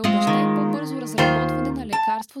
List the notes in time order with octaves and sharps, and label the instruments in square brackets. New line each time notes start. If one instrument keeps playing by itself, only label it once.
[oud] G#3 C4 F4
[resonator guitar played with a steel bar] D#3
[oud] D#2 [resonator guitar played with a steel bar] D#3 F4 C5
[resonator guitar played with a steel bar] A5